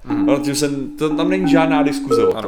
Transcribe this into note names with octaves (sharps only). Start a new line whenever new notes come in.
D4
D4
C#4
A#4